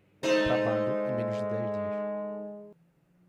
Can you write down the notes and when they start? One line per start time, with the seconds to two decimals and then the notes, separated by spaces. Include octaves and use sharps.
0.23 G#3 A3 D#4 C5